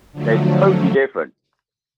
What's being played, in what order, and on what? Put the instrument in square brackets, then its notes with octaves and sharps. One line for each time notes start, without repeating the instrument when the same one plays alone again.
[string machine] D3 F3 F#3 A3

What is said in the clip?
they're totally different